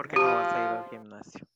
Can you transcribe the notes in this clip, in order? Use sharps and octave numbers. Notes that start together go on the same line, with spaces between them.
F3 G4